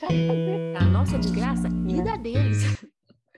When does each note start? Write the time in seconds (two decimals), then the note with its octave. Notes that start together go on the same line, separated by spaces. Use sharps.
0.09 E3
0.80 F#2
1.08 A#1
2.35 G#2